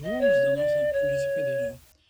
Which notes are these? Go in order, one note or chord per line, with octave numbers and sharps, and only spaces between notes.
D#5
C#5
D5
C#5